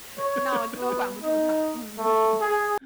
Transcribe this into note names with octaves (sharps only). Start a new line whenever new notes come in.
C#5
B3
D#4
A3
G#4